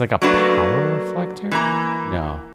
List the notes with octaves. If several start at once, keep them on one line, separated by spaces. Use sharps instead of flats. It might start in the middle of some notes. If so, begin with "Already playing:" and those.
F#3 A3 A#3 D4 F#4 B4
E3 A#3 A#5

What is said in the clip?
like a power reflector. No.